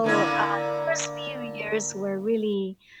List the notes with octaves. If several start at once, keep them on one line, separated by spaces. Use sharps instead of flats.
D3 A#3 E4